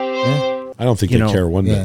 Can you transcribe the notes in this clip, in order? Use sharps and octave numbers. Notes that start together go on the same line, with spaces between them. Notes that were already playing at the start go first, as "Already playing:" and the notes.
Already playing: C4 G4
C5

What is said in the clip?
yeah. I don't think You they know, care one yeah.